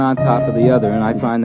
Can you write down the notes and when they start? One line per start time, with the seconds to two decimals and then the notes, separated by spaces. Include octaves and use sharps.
0.17 F#1 F2 C#3 D#5
0.40 D#5
0.61 F#1 F2 C#3 F5
0.83 F5
1.05 C#3 G#3